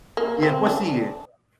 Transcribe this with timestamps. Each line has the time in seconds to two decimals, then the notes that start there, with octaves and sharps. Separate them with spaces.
0.17 A#3
0.43 C4
0.67 D4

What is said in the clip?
y después sigue.